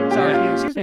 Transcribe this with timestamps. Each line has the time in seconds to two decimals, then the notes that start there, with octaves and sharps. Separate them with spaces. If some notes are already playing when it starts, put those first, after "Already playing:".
Already playing: A#2 G#3 C#4
0.11 G4
0.34 F4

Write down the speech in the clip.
Sorry, Yeah. you know, excuse me.